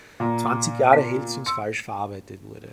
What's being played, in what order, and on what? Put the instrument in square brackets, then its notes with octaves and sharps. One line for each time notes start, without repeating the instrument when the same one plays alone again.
[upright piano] A#2 A#5
[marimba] D6
B3
[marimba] C6 E6 [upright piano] C#7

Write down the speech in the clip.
20 Jahre hält es, wenn es falsch verarbeitet wurde.